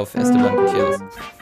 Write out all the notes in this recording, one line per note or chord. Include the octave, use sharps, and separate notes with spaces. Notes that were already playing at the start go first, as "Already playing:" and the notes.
B3
B4
G4
C#5